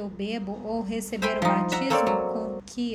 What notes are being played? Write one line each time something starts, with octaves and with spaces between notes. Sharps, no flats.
C5 E5 G5 G#5 B5 C6
F3 D#4
E5 F#5 A#5
A#3 C4 A4 C#5 D5
F#3